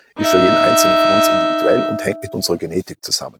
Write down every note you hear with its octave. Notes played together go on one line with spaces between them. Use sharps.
D#4 E5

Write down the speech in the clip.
ist für jeden Einzelnen von uns individuell und hängt mit unserer Genetik zusammen.